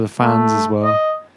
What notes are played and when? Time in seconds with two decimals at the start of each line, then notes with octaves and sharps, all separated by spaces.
0.19 A3
0.83 D#5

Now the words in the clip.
the fans as well,